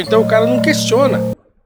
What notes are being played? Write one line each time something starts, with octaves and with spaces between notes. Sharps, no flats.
A#2 F#3 A3 C#5
D#5
D#5
D#5
A#2 F#3 A3 D5
A#2 F#3 A3 C5